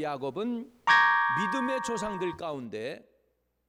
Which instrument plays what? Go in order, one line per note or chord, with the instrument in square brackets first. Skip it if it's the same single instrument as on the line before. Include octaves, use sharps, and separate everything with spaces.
[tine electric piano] A#5 C#6 D6 G6 G#6 A#6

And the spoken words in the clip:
야곱은 믿음의 조상들 가운데